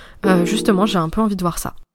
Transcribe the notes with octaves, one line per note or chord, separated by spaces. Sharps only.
F3 A#3 D#4 G#4